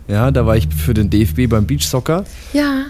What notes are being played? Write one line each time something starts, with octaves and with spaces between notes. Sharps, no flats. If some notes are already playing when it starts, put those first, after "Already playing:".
D#2 D3